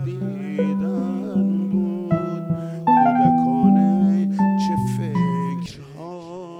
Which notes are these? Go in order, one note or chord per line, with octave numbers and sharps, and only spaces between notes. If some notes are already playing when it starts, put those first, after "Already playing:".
Already playing: C3
G3
G3 B4
C4
G3
G3
E3 E5
E3
B3 A5
G5
F5
G5
E3
G3
G3
G3 A5
B2
F3 B5